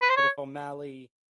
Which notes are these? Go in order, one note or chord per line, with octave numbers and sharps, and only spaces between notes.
B4
C5
C#5